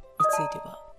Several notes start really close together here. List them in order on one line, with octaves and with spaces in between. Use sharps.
D#6 D#5 D5 A5 A#5